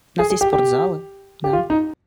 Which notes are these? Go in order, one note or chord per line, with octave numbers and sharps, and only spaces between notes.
G#4
G#4
G4
G4
G4
F4
D#4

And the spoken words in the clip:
У нас есть спортзалы, да.